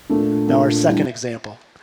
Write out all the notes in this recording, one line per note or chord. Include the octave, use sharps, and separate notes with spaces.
A#2 A3 D4
A#2 A3 D4
E3 G3 D4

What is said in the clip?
Now, our second example